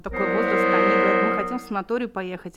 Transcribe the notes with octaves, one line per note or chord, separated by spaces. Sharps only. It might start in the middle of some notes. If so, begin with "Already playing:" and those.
C2 F#3 B3 A#4 C5